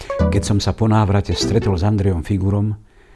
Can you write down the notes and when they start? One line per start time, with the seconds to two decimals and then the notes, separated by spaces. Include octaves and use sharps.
0.10 C#5
0.19 E2 D3 F#3 A3 B4 D5
1.32 A4
1.41 B1 B2 G3 B3 E4 G4
1.62 F#4 A4